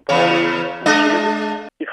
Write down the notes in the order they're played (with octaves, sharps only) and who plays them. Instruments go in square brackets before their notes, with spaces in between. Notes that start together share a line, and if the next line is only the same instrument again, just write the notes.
[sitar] E2 C#3 C#5
G#3 D4 D#5